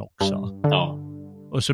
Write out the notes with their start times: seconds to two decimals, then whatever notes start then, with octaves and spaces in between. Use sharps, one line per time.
0.21 G2
0.64 D3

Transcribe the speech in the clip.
också. ja, Och så